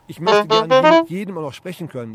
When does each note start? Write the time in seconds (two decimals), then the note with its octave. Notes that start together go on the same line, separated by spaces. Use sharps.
0.27 A3
0.31 G#3
0.51 A3
0.71 C4
0.84 D#4
0.91 E4